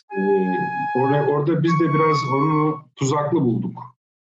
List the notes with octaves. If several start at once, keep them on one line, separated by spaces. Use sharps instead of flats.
G#5
C#6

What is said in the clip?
E, orada, orada biz de biraz onu tuzaklı bulduk.